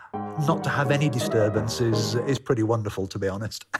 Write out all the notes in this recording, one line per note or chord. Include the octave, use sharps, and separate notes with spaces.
G#2 G5
G5
D#3 G3
F#5
G#2 C#5
D#3 G3 D#5
E5
D#5
D#2
D#3 G#3